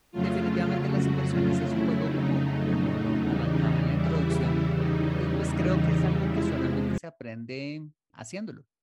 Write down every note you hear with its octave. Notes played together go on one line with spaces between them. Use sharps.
F2 C#3 F#3 A3 F4
F#4
F4
E4
D#4
E2 C#3 E3 G3
E4
D#4
E2 C3 F3 G#3 E4